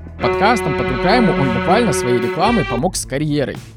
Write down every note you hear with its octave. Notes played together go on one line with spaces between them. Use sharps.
F#3
G4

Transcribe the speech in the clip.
подкастам, по True он буквально своей рекламой помог с карьерой.